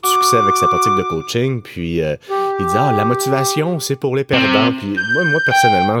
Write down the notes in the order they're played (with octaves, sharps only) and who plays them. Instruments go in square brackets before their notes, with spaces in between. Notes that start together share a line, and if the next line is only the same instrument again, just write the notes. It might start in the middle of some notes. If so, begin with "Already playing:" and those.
[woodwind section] F#4 D6
[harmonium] G4
[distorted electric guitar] C3
[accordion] G6
[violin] G5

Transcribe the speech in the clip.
de succès avec sa pratique de coaching, puis euh, il dit, ah, la motivation, c'est pour les perdants. Puis moi, moi personnellement,